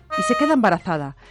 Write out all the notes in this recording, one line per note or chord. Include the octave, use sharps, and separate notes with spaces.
D#5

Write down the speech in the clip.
y se queda embarazada,